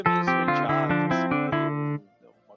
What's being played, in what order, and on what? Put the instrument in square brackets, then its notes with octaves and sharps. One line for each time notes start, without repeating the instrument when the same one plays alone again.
[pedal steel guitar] F3 A4
C4 G4
D3 F4
D3 E4
F3 D4
C4 E4
D3 D4
D3 E4